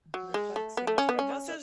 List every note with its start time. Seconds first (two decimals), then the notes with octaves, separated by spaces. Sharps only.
0.14 F#3
0.34 G#3
0.56 A3
0.77 B3
0.87 A3
0.98 C#4
1.09 B3
1.19 C#4